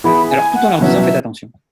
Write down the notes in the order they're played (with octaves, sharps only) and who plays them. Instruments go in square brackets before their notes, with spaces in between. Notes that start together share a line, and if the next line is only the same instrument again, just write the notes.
[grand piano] E3 B3 E4 G#4 [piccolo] B5
[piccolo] G#5
F#5
[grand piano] B2 F#3 C#4 E4 B4 [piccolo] E5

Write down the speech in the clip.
Alors, tout en leur disant, faites attention.